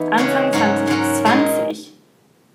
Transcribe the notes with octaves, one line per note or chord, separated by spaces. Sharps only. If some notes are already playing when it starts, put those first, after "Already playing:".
Already playing: E2 B3 D#4
C#3 G#3 C#4 F#4
G#2 F#3 C#4 F#4 A#4
G#2 F#3 C#4 F#4 A#4
A#2 G#3 D#4 A#4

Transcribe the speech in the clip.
Anfang 2020